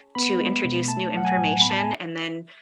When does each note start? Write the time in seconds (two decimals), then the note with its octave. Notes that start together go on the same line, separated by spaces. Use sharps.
0.15 B3 B5
0.40 G#3
0.65 B2
0.88 A3 A5
1.14 F#3 F#5
1.25 G#5
1.37 A2
1.62 B3 B5
1.70 A5
1.78 G#5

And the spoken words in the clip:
to introduce new information. And then